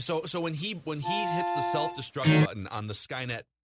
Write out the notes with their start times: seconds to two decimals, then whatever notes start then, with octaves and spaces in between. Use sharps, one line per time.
1.04 F4 A5
2.25 D3 D#3 F#3 A3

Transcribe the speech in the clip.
So so when he when he hits the self destruct button on the Skynet